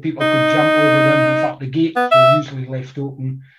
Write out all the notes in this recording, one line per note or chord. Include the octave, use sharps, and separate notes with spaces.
D#4
B3
E5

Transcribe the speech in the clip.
People could jump over them. In fact, the gates were usually left open.